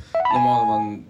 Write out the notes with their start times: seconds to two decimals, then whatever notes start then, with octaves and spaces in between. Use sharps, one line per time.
0.15 E5
0.20 F#5
0.25 B5
0.31 A5
0.36 G#5